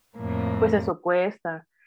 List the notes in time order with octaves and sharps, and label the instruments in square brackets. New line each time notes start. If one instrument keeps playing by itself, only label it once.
[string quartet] F2 A2 A#3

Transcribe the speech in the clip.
Pues eso cuesta.